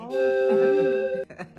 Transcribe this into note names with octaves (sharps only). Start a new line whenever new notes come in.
G4 C5